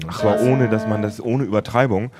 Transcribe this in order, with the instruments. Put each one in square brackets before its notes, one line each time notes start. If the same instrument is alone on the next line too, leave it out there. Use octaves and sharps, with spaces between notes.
[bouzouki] D3 D#4 [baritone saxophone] A3